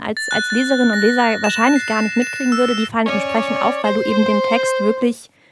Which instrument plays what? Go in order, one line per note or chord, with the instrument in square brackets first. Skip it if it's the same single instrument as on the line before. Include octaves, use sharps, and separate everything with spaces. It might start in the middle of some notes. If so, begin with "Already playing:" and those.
[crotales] A6
F#6
A6
A#6
E7
C7
E7
E6
[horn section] C#4 C#5 D5
C5